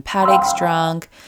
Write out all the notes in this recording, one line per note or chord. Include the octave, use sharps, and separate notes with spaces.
F5 G5 B5 C6 E6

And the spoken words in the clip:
paddocks drunk,